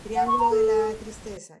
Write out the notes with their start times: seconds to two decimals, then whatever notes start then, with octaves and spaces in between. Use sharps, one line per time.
0.16 F#5
0.27 C#6
0.39 A#5
0.51 A4